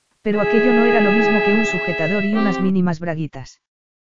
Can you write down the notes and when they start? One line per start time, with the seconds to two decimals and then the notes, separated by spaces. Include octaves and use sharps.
0.35 G#4 E5 G#5
2.35 C4 G4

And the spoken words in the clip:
pero aquello no era lo mismo que un sujetador y unas mínimas braguitas.